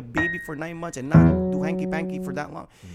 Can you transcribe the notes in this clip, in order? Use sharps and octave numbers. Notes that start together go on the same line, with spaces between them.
A#6
E2
F#3